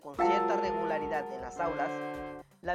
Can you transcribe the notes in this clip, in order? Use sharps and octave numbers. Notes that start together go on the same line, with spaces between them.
F#3 G#3 F4 A#4 F5 G5 A5 E6
D3 C5